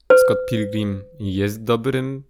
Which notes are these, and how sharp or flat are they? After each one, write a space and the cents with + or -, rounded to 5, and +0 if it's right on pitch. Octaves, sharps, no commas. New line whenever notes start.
C5 -45